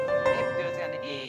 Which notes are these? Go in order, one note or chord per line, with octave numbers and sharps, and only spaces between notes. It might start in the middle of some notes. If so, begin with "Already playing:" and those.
Already playing: C5
D5
C5